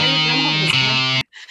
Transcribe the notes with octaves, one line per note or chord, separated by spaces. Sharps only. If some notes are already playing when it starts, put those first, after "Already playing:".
Already playing: D#3
C3